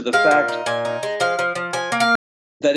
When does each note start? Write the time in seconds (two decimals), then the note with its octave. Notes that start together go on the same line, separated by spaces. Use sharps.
0.13 G#3 F5
0.31 A#2
0.48 D#4
0.66 A#2 G#5
0.85 D#4
1.03 G#3
1.20 F3 F5
1.39 F3
1.55 F3
1.73 F3 G#5
1.92 A#3
2.00 F5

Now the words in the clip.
the fact that